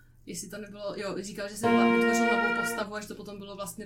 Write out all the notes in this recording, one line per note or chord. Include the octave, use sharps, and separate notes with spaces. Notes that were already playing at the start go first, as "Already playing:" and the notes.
A#3 F4 A#4